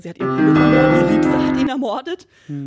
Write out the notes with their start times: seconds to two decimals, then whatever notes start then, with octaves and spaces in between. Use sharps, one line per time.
0.20 C3
0.38 D#3
0.55 C2
0.73 C4
0.90 F3
1.07 D#4
1.25 F2